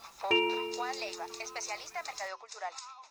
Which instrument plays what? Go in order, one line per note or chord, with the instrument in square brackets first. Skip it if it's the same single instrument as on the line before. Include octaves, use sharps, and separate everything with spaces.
[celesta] F4 D7 F7 [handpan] A4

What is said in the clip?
postre. Juan Leiva, especialista en cultural.